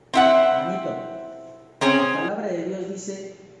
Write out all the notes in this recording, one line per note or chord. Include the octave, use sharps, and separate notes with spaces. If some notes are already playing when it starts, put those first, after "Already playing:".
C4 E4 F#5
C4 C#4 G#4